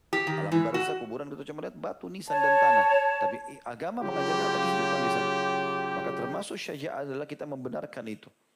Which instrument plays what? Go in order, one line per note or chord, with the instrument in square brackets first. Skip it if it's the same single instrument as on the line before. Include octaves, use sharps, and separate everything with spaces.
[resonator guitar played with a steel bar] G4
D#3
E3
F#4
[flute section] C#5 A5
[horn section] C#3 F#3 F4 G4